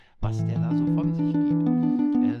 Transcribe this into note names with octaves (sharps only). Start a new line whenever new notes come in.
A2
E3
E3
D4
E3
E3
D4
D4
E3
B3
D4
D4
B3